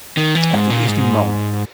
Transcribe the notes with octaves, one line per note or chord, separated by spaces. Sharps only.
D#3
E3
G#2
A#2
G#2